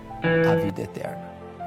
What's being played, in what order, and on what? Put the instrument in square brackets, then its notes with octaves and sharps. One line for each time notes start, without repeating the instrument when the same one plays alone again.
[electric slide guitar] E3